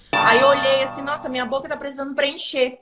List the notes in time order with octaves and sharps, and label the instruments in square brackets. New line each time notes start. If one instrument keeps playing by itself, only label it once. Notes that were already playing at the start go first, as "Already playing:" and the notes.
[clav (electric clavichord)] G2 B2 D#3 [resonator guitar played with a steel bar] A5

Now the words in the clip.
Aí eu olhei assim, nossa, minha boca tá precisando preencher.